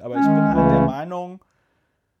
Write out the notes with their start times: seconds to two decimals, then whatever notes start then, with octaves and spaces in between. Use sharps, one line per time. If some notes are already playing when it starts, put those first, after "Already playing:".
0.15 D#3 G#3 C#4
0.50 C#2 C#3 E3 A3 C#4